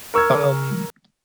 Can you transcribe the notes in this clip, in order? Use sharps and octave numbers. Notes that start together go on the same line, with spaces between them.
A#4 C#6 E6 F6 G#6